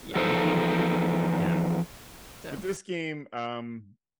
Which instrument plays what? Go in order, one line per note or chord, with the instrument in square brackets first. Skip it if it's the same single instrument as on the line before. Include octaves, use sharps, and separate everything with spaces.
[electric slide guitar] E2 F3 D#4 A4 C5